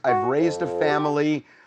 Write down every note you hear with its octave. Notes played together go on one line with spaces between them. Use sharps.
F#4
F2
G4